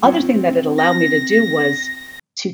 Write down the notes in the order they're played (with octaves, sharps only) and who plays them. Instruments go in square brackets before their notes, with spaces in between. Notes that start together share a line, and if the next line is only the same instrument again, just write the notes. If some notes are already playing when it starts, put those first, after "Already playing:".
[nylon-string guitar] C4 F4 C#5
[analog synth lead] A#6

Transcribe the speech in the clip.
other thing that it allowed me to do was to